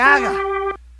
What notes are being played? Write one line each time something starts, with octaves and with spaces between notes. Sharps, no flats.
G4